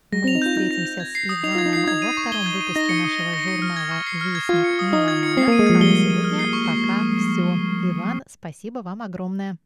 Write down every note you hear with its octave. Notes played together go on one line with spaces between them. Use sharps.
G#3 A#6
C4
F7
D#4
F4 G6
D#4 G6
A#6
F7
G#6
C7
D#6
D#4 F7
F4
G#6
D#4
F4 C7
D#4 G#6
D#7
C#6
G7
G#6
D#7
D#4 A#6
C#7
D#6
G7
A#6
C#7
F6
G#6
C#6
C7
F6
G#6
F4 G#6
C#7
D#6
D#4 D#6
G#6
C#7
C4 C7
A#3
D#7
G#3
F3 G#6
G3 G7
C7
D#7
F6
C7
C#6